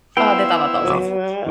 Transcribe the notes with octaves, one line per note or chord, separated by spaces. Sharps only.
B3 E4 C5 F5 G5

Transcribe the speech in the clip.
Ja, det är ett annat avsnitt. Mm.